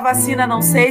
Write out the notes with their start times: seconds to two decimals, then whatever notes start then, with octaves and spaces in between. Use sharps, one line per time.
0.10 A2 G#3 B3 F4 B4
0.54 E3 G#3 D4